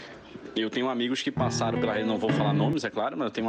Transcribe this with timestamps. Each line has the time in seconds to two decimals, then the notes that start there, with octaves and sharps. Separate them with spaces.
1.37 D#2 A#2
1.76 B3
2.29 D3 E3 A3 C#4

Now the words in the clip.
eu tenho amigos que passaram pela não vou falar nomes, é claro, mas eu tenho